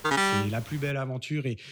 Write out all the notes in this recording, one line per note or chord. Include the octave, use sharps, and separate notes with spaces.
D#3
C#3
G3